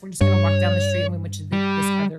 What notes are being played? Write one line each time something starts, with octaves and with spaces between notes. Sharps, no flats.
G2 C#5
G3